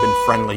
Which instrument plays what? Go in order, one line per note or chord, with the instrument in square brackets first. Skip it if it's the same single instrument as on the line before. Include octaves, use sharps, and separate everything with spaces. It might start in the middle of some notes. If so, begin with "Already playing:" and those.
Already playing: [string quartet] B4